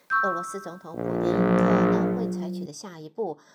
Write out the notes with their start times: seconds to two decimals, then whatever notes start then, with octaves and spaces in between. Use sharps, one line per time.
0.10 C#6 E6 G6
0.94 A#1
1.33 F#3 F4 C5